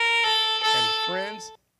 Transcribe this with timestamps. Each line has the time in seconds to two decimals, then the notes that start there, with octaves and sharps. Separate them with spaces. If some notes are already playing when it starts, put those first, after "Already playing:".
Already playing: A#4
0.24 A4
0.63 A4